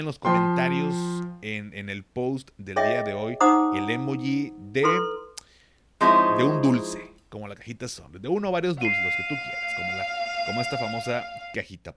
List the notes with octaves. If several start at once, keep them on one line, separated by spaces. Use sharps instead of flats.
F3 G5 C6
G#4 C#5 D#5 E5 G5 D6
D#4 C5 F#5 A#5 D6 D#6
E4 A4 B4 C6
F3 G#3 C4 D#4 E4 C#5
F5 C7 D#7